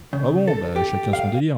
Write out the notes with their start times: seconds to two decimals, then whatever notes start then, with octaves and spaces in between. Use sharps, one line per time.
0.13 C#3
0.48 A4
0.76 G4
1.13 F5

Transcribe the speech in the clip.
Ah bon, bah chacun son délire.